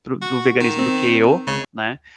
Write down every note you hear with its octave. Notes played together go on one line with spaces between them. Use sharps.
F#4
D#3
C4
C#2 C#3